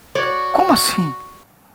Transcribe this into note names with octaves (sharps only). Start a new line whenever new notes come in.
F#4 C#5 D5